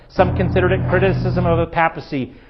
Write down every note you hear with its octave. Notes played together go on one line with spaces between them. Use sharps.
F1 F2 B2 D4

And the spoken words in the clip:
Some considered it criticism of the papacy,